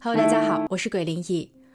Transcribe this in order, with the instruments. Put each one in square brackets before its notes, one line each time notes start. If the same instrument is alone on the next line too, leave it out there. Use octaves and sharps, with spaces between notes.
[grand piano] D#3 A3 E4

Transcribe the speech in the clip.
Hello，大家好，我是鬼灵异。